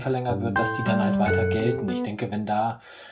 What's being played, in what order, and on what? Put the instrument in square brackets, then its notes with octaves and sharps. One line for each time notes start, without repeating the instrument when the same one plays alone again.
[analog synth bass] G2
[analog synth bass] A2 [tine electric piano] G5 C6 G6
[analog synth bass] G3
[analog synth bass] F#2 [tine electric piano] A4 F#6 C#7
[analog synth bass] C3
B3